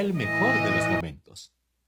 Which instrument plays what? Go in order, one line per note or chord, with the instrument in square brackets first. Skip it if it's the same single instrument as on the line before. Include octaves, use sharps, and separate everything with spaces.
[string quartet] A2 E3 D#5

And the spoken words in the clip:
el mejor de los momentos.